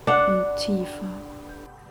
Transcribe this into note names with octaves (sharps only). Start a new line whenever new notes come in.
D4 F#5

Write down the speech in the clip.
und tiefer.